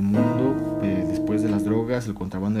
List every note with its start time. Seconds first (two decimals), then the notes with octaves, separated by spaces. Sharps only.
0.14 A2 D#3 B3 D#4 A#5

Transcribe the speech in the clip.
mundo pues, después de las drogas, el contrabando